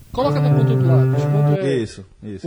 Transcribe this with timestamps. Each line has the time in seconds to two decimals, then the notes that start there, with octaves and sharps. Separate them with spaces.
0.20 D3
0.51 C3
0.82 C3
1.13 D3